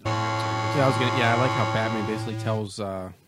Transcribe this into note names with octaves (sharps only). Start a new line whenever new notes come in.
F2 A2 F4 C#5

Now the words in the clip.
Uh, you, I'm sorry, you're going to say Yeah, I was gonna. Yeah, I like how Batman basically tells uh,